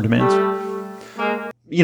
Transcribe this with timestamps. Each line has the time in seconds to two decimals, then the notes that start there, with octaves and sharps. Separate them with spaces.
0.18 G3 A3
1.18 G#3 A#3